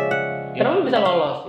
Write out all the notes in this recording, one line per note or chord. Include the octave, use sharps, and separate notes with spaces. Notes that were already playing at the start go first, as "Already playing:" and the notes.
Already playing: C#3 F3 G#3 C#4 D5 E5
F#5
E5
F5